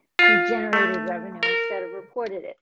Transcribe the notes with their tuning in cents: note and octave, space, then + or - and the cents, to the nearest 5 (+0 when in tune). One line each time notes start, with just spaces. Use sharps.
F4 +10
A3 +5
A#4 -15